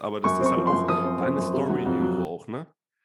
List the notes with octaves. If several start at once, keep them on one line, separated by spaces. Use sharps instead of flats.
F#2 C#6
C4
C#6
F3
C6
F#2
F3 D#6
C4
C4
F#2
C3
F#3
F2
F#3